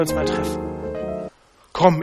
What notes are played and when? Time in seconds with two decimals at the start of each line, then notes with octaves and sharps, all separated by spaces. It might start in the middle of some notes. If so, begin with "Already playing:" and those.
Already playing: D#3
0.08 D#2 C5
0.22 G#4
0.28 F#3
0.33 A4
0.46 D#3
0.64 D#3
0.82 A3 C5
0.95 D#5
1.02 F#3
1.08 E5